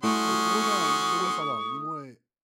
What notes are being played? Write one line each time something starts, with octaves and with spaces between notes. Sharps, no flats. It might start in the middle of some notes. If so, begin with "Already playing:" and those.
G3 A3 C#4 E4 F#4 C6 C#6 D#6